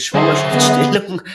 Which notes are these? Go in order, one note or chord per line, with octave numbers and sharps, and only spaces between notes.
D3 F#3 G#4 C5 E5
D3 A#3 B3 G#4 D#5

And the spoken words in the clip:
Schwangerschaftsstellung